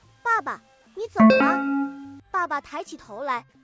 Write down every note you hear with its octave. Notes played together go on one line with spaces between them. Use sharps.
A3
C5
C#4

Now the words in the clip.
：“爸爸，你怎么了？”爸爸抬起头来